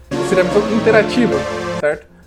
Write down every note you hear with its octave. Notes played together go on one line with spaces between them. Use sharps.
C#3 F#3 A#3 D4 F4 C#5
A2 E3 A3 C4 D#4 C#5
D3 F3 A3 D4 F4
G#2 F3 A3 C5 D5